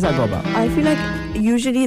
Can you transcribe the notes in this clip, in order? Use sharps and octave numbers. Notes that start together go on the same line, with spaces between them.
E3 G#3
E3 G3
G#3 D#4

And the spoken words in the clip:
that go about? I feel like usually